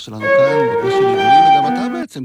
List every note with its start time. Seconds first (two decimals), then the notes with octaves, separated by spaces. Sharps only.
0.22 C#5
0.51 A#4
0.81 G4
1.17 G5
1.64 B3